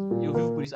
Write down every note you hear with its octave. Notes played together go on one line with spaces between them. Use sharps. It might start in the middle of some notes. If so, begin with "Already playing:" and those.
Already playing: G3
A#2
A#3